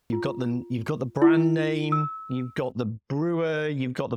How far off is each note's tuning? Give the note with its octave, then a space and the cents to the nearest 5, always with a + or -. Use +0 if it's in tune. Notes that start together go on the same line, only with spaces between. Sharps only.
F4 -5
E4 +15
E6 -25